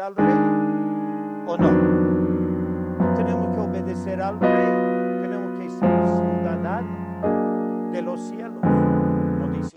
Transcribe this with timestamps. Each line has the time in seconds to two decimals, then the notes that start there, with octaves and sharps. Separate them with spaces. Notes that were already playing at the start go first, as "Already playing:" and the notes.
0.18 D#3 G#3 D4 G#4
1.59 F2 D#3 F#3 B3 D4
3.00 F#2 F3 B3 F4
4.41 F#3 B3 F4 B4 D#5
5.82 F#2 F3 G#3
7.23 F#3 A#3 D4 G#4 D#5
8.63 F2 D3 G#3 B3